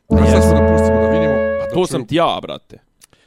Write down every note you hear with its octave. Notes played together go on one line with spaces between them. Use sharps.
E2 G#3 A3 D4 C#5